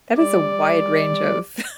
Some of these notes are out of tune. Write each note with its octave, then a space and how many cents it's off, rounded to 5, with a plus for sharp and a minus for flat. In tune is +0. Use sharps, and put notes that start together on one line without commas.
G3 +30 D5 +0